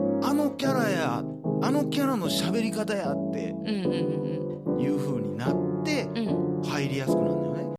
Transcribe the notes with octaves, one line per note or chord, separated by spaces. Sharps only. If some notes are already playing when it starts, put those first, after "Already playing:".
Already playing: G#2 F3 A#3 C#4
C3 D#3 G#3
C3 D#3 G#3
G2 E3 A3 C#4
G2 E3 A3 C#4
F2 D3 G3 B3
F2 D3 G3 B3
F#2 D3 F3
F#2 D3 F3
D3 F3 G#3 B3 E4